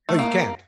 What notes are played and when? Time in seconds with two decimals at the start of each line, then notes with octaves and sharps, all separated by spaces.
0.09 A3
0.19 A#3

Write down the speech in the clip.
no, you can't.